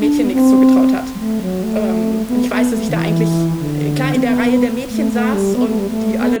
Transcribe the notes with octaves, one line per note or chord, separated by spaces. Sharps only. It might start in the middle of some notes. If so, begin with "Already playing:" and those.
Already playing: D4
B3
C4
G3
A3
F#3
A3
B3
B3
A3
D3
E3
D3
C4
B3
A3
A3
G3
B3
A3
G3
A3
B3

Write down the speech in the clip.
Mädchen nichts zugetraut hat. Ähm, und ich weiß, dass ich da eigentlich klar in der Reihe der Mädchen saß und die alle